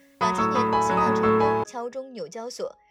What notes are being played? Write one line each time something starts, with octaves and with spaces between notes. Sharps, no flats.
F#3 B5 D#6
A2 C#6 E6
A2 B5 D#6
A3 G#5 B5
F#3
B5 D#6
A2
A2 C#6 E6
A3 G#5 B5